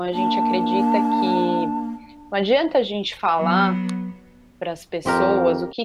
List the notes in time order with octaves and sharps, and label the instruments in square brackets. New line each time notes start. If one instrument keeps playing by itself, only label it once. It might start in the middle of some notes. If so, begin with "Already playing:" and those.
[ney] A#3 [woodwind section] D4 [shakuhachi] A5
[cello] F#3 B3
[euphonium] F2 [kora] C4 G4 A#4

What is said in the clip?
a gente acredita que não adianta a gente falar para as pessoas o que,